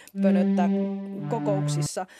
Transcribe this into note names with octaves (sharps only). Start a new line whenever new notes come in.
G3
D3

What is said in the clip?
pönöttää kokouksissa.